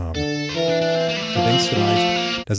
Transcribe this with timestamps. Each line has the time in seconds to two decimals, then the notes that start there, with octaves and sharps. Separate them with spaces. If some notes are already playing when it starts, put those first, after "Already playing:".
0.15 D3 A4
0.49 C5
0.55 E3 A#4
0.68 D4
0.81 D4
0.95 C4
1.09 A#3
1.17 G3
1.22 A3
1.35 F3 A#3
1.49 C4
1.62 A#3
1.76 F3 G3
1.96 A3
2.16 A#3